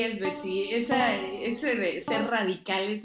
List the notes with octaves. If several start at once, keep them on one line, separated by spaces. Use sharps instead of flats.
D4
B3
C#4
D4
C#4